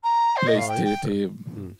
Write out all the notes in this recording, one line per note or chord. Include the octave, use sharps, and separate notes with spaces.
A#5
C5
D#5
F5
G5
G5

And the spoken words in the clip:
ja, till, till mm.